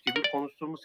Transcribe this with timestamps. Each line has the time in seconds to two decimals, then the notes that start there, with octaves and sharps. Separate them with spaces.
0.07 F#5
0.16 A#4
0.24 D5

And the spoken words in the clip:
gibi konuştuğumuz